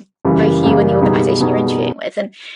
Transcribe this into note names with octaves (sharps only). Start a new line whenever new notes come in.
F#2 C#3 E3 G3 A#3
F#2 C#3 E3 G3 A#3
B2 G3 B3 D#4 G#4
B2 G3 B3 D#4 G#4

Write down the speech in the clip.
both you and the organization you're interviewing with and